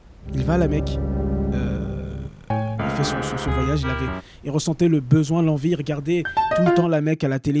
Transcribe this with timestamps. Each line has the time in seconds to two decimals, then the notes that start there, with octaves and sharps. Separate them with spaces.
0.22 G#1 C#2 G3
2.50 A2 C#5 G5 G#5
2.79 C#2 F3 A3 F5
2.97 G#2 D3 G4
3.48 D2 G#4
3.83 E4 G4 A#4
4.08 F#2
6.25 G6
6.37 A5
6.51 D#5
6.66 F4